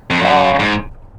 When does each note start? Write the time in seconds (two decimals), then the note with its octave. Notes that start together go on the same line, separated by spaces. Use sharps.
0.10 F2
0.22 F#2
0.60 G#2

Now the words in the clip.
uh,